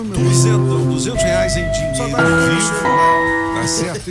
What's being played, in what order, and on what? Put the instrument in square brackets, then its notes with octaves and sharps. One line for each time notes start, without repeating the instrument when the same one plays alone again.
[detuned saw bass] C3 [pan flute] F4
[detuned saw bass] G1 [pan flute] E5
[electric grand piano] E3 [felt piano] F6
[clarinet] A#5 [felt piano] B5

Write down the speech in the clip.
duzentão, 200 reais em dinheiro saudade do vivo. Tá certo?